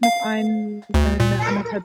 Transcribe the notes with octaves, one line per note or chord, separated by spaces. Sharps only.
F5
D2
A#2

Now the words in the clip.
noch ein, äh, eine anderthalb